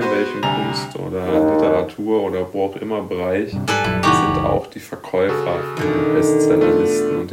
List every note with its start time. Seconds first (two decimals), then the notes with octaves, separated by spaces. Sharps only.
0.01 B3 F#4 B4 C5
0.43 D2 C3 G3 G#5 A#5 F7
1.26 D#2
3.52 G2 C3
3.68 G#2 G3 A4 B4 G#5
3.84 A#1 F#2 E4
4.03 G1 A#2 C#3 E3 D#4 G4 C#5 F#5
4.25 F#1 C#2
5.29 C#3 F#4 A4
5.77 E2 B2 D3 D#3
6.61 A3 B3 F4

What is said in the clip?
in welchem Kunst oder Literatur oder wo auch immer Bereich, sind auch die Verkäufer in den Bestsellerlisten und